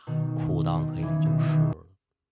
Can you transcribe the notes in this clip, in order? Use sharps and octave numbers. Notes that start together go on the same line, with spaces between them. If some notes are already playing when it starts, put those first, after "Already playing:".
B2 D#3
B2 D#3
C#3 E3
B2 D#3
E3
B2 D#3